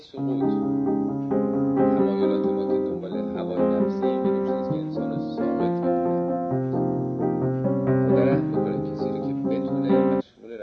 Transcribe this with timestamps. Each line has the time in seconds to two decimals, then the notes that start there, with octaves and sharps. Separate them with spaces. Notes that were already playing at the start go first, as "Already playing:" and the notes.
0.17 C#3
0.40 G#3 D#4 G4
0.62 C#3
0.86 G#3 D#4 G4
1.08 C#3
1.30 G#3 C4 G4
1.54 C#3
1.76 G#3 C4 G4
1.99 G3
2.21 C4 D#4 G4
2.44 G3
2.67 C4 D#4 G4
2.90 F3
3.11 G#3 C4
3.35 F3
3.57 G#3 C4
3.80 G3
4.02 C4 G4
4.24 G3
4.47 C4 G4
4.70 D#3
4.93 A#3 C#4 F4
5.16 D#3
5.37 A#3 C#4 F4
5.60 F3
5.83 C4 F4
6.05 F3
6.28 C4 F4
6.51 C3
6.73 F3 A#3 D#4 G4
6.96 C3
7.18 F3 A#3 D#4 G4
7.42 C3
7.64 G3 C#4
7.87 C3
8.09 G3 C#4
8.32 D#3
8.54 G#3 C4 G4
8.77 D#3
8.99 G#3 C4 G4
9.22 C#3
9.44 G3 C4
9.68 C#3
9.89 G3 C4